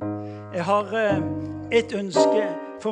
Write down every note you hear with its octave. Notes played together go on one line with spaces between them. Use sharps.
G#2
G1 D#4
C#4 D4 G4 B4 D#5 A#5